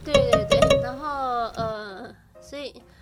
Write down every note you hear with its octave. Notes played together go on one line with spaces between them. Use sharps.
C#5
D#5
C#5
D#5
C#5